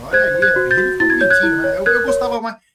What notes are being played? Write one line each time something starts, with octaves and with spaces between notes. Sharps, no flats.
C5 F#6 G#6
C5
F#6 G#6
F#4
G6 A6
F#4
E4 A6
G#6
C#5 G6
F#6 G#6
E4
C#5
A#4 F#6 G#6
C#5